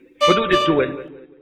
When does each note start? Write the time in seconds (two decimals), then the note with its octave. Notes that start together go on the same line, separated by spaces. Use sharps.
0.21 D5
0.52 D5